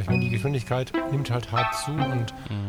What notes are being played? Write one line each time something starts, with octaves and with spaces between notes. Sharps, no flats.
F#2 F#3 D#7
C4 E4
E5 G5 A5 C#6 D#6 E6
C#3 C4 G5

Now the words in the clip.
Ich meine, die Geschwindigkeit nimmt halt hart zu und